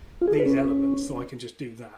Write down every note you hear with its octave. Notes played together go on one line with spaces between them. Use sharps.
F4
G#4
A4
B4
C#4